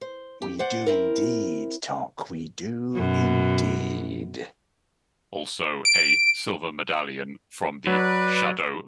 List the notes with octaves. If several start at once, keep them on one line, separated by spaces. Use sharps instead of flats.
C5
G4
C5 D5 F#5
C4 E4 A#4
F#2 B2
D7
F#3 B4 D5